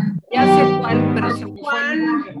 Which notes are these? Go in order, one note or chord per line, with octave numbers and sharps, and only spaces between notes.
G2 D#3 F#3 B3 G4
G#2 D#3 G3 B3